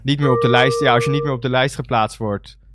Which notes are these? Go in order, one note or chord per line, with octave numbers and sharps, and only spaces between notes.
A#4 D6